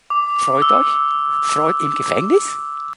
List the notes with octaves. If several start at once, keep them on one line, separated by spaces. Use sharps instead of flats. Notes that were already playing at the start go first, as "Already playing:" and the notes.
D6
E6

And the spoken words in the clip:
freut euch, freut im Gefängnis.